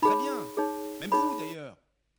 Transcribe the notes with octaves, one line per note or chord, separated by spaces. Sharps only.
D#4 G#4 C#5 B5
D#4 G#4 C#5
D#4 G#4 C#5 B5